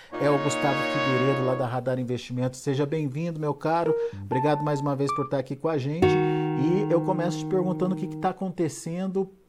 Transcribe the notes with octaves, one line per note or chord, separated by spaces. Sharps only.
A#2 D#4 C#5
A#4
G2
A5
D6
D#3 F#4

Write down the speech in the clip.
é o Gustavo Figueiredo lá da Radar Investimentos. Seja bem-vindo, meu caro. Obrigado mais uma vez por estar aqui com a gente. E eu começo te perguntando o que está acontecendo,